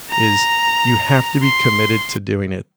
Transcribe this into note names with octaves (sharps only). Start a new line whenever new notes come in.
A#5
C6